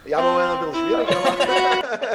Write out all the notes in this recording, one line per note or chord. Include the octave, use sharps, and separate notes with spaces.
C4
E4
F4 C#5
F#4 B5